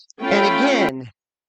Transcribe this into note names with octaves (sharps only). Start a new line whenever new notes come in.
A3 C#4 F4 G5 B5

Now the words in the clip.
And again,